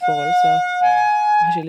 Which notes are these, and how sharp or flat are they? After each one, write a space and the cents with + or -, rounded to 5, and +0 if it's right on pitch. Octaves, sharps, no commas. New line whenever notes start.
F#5 -45
G#5 +20